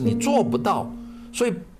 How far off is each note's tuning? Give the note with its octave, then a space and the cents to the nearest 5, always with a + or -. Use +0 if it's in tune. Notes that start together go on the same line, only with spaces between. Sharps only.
A#3 +20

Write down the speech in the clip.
你做不到。所以